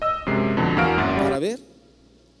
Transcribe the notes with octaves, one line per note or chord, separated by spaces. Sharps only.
D#5 E6
F#2 C3 G#3 C7
F2 B2 D3
E2 A#3 F#4 F5 F6 D7
G#1 F#2 F#5 A6
G3